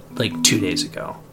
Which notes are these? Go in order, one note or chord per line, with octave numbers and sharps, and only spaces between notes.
B3
B3
D4
D4